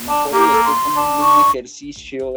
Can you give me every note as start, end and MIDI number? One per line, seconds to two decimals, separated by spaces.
0.09 0.24 62
0.33 0.73 58
0.33 0.45 67
0.52 0.60 69
0.65 1.00 84
0.96 1.48 62
1.21 1.52 85